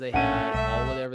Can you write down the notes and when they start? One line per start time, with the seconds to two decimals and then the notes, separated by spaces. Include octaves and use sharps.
0.14 A#1 A2 A3 C#4 D4 F#5 D#7
0.54 B1 G#3 E5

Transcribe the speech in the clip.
they had, all whatever